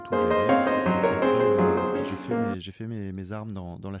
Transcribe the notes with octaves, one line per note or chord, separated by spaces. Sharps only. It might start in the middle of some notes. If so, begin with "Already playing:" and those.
Already playing: F4
A#3 G#4 C5
C5 D#5
C4 C#5 F5
C5 D#5
F#3 C5 D#5
A#4 C#5
C4 G#4 C5
G#4 C5
F#3 F4 G#4
G#4 C5
C#4
A#3